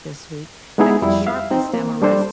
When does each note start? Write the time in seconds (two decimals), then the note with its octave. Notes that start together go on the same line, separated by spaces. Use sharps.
0.78 G#3 B3 D#4 E4 G#4
1.02 F2 G3 E4
1.26 E5 F5
1.50 C4 D#4
1.74 A#3
2.02 G3 D4 A4 C5